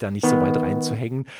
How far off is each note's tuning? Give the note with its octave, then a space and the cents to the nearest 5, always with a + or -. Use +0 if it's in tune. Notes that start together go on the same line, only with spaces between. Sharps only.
D#3 +25 B3 +0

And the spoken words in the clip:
da nicht so weit reinzuhängen.